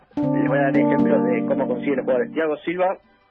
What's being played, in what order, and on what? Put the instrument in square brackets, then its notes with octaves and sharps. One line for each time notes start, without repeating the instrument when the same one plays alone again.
[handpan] D4
D3 C4
D3
A#3 D4
G3 A#3 D4